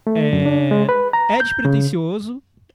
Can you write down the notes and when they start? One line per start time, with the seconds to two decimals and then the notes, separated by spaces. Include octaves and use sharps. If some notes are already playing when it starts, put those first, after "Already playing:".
0.07 A3
0.33 F#2
0.46 D4
0.71 G#3
0.89 B4
1.13 A#5
1.40 G6
1.65 C#3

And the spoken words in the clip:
É, é despretensioso